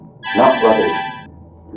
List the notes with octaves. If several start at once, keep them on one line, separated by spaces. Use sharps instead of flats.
G5 A5 B5 G#6